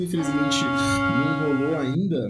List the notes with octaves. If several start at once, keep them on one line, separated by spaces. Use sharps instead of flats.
C#4 F5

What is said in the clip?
infelizmente não rolou ainda.